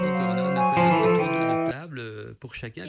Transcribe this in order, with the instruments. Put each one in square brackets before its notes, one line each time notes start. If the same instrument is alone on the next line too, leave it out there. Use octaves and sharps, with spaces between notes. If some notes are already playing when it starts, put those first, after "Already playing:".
Already playing: [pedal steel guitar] F#3 [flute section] C5
[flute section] F5
C5
G#5
[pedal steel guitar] F3 [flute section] A5
[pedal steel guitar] E3
[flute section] A4
[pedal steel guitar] F3
[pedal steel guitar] E3 [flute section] G5
[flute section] D#5